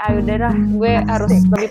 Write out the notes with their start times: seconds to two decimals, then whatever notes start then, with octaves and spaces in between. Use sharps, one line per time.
0.08 G#1 G#2 A#3
0.49 G#3
0.88 G#1 G#2 G#3
1.27 F#3